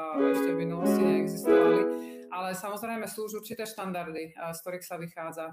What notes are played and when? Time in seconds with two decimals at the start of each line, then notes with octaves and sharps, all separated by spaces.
0.15 C#4 G#4 B4
0.80 G#3 C#4 F#4
1.45 B3 E4 G#4 B4